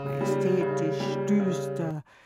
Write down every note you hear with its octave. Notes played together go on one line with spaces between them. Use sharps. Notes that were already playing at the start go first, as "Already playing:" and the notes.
Already playing: C#3
G3
C#3
G3
C#3